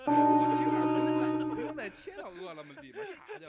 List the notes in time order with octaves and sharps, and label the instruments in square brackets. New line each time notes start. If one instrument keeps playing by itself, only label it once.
[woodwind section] B2 D#4 [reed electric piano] D4 [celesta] A5